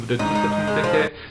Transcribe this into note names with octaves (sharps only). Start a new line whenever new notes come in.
G#2 D#4
D#4
D#4
G#3
F3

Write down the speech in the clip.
بوده دوستتون بوده که